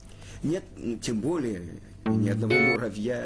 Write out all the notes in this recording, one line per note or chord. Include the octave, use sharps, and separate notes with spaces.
A2
C#3 F#4 A4 C#7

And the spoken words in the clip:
нет, тем более, ни одного муравья